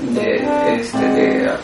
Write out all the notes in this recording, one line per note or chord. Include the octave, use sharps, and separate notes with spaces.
G#3
C4 D4
G#3 C4 D5 F#5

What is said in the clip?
de, este, de